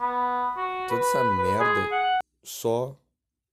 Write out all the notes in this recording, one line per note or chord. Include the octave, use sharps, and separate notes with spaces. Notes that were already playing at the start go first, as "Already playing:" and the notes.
B3
F#4
B4
B4
G#4
F#5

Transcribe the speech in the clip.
toda essa merda só